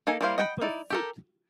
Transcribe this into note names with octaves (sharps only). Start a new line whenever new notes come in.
A#3 D#4 A4 G#5
G3 A#3 E4 C5 F5
D#5 F#5 G5 A5 B5
D#4 E4 D5
G4 A4 A#4